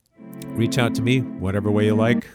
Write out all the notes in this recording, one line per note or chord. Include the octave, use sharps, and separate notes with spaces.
C#3 F#3 A3 C4 E4
G2 D#3 G3 A#3